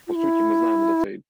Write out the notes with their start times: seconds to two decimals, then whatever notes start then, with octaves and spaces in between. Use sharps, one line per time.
0.07 F4
0.15 E4